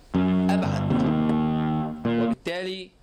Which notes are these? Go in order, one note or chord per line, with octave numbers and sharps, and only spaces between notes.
F#2
G1
D#2 C3
D#2
A#2